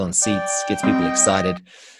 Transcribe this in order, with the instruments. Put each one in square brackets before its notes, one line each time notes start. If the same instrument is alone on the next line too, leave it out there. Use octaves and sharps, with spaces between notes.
[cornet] D5 [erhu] G5
[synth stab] G3 C4 [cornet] D#5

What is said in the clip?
on seats, gets people excited.